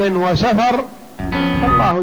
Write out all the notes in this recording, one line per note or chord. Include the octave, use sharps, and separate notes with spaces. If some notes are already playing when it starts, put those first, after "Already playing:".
F#2 F3 F4
F2 B3 C#4
C#2 C#3
C3 D#6 A6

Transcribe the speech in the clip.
وسفر فالله